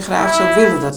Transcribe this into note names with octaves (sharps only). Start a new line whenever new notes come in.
E4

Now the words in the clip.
graag zou willen dat